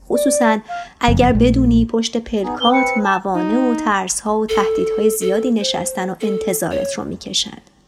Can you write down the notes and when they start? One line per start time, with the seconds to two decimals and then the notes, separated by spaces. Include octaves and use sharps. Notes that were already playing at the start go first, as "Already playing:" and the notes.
0.12 D5
0.68 F5
1.08 F#1 F2
1.31 A#1 A3
2.43 B3 D#4 G#4
2.61 C4 B4 G7
2.74 C#7
3.03 A5
3.34 D#4
4.49 A4
5.21 A4
5.60 C5
6.21 A4
6.71 C#5